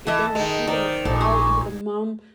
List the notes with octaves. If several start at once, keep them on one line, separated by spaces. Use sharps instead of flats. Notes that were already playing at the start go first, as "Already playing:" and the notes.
E3 A4 D#5 E5
D#3 G#3
D#3 A#4 C5 D5
A#1 A#2 A4
G#4 C#6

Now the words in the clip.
Ik denk dat iedere vrouw, iedere man